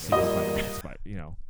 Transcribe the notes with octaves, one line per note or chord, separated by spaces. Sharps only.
A#2 G3 A#3 D#5